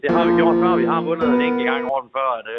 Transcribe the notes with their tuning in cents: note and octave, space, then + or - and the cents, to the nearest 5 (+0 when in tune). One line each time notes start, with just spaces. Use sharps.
F3 -30 A#3 -20
B3 +0 A#4 +0